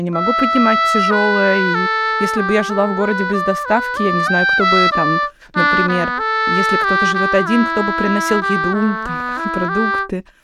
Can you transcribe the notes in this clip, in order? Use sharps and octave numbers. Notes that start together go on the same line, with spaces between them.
E5
B4
A4
G4
A4
B4
D5
B4
D5
G5
E5
D5
D4
B3
A4
G4
G4
E4
G4
A3
B3
E4
G4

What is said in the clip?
не могу поднимать тяжелое, и если бы я жила в городе без доставки, я не знаю, кто бы там, например, если кто-то живет один, кто бы приносил еду, там, продукты.